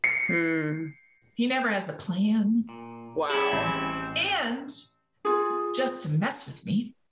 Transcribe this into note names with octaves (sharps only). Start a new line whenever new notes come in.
C7 C#7
A#2
G3 C#4 E4 G#4
A1 C4
F4 G#4